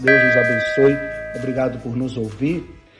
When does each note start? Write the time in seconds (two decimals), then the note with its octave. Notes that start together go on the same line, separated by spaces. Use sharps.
0.07 D#5 G6 G#6 B6 D7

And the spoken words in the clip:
Deus os abençoe. Obrigado por nos ouvir.